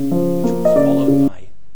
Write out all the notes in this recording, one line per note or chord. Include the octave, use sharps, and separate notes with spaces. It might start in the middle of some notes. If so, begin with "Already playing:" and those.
Already playing: C#3
F3
A#3
D#5
C#3 D5
C#3